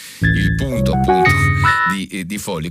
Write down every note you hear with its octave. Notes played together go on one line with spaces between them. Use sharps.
A1 D2 G#6 A6
C2 C#5
C2 F#5
F#4 F#5 G#5
E2 G2 C#3 D#6 A#6 C#7
B5 E6 F#6 A6 A#6